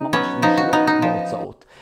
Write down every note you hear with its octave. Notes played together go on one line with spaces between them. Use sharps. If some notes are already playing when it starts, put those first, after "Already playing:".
Already playing: D#4
F#3 B3 C#4
F3 D#4
F#4
B3 D#4
D#4
F3